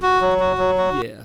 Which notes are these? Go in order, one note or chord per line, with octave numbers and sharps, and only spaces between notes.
F#4
F#3
F#4
F#3
F#4